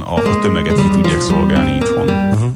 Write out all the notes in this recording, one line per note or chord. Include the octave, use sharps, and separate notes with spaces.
A#3
G#3
G#3
G3
F3
G3
C4
A#3
G3